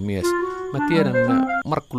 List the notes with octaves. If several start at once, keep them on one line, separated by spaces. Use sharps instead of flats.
F4
F#4
D4
G3
C5
C4
F5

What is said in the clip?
mies. Mä tiedän Markku